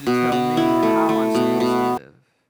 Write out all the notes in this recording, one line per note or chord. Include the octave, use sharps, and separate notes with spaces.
B2
B2
E4
A3
A3
B2
B2